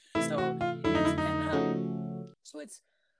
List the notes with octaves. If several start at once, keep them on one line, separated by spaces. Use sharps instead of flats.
C3 E3 A3 E4
F#4
F4
F2 D3 F#3 A3 E4
D#4
E4
D#4
C#3 F3 A3 C#4 F#4